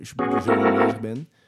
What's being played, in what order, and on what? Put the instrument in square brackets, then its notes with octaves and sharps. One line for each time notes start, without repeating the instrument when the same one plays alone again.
[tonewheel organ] B3 C#4 F#4 G#4
A#3 C4 E4 F#4 A4 A#4